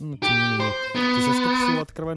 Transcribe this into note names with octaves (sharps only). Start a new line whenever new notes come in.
G4
C5
B3